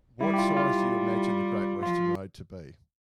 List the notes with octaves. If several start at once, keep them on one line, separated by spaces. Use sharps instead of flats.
G3 E4
G4
F4
F4
G3
F3 F4